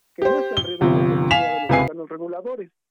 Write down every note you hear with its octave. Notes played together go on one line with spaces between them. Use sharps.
G4 C5
G7
G1 C3 F3
F5 G#5 B6 E7 F7
C#2 C3 B4 G#5 C7